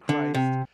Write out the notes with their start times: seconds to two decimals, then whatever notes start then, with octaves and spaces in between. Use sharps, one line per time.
0.09 D3
0.34 C3